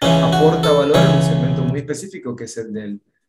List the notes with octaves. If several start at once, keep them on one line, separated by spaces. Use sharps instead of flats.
C#2 C#3 E3 C#4
F#4
A4
C#2 C#3 E3 C#5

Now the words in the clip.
aporta valor en un segmento muy específico, que es el del